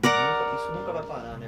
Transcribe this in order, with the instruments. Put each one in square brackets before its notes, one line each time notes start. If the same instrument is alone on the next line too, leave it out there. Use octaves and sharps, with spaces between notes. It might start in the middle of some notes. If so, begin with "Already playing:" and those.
[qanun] A#4 D5 F#5 A#5